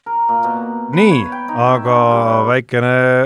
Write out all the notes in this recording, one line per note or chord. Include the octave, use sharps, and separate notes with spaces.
A#4
A#2
B2
B4
C#5
G5
D#4
E5
D4
G3
B4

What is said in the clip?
nii, aga väikene